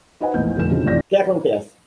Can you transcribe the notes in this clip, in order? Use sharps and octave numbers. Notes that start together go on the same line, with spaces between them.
D#4 B4 C5 D#5 F#5 G#5
A#1 E2 A2 A#3 B3 G6
F1 D3 E7
C#3 F3 C4 D4 D#4 F#4
A1 C3 C#5 D5 G6 A#6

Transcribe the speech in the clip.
Que acontece?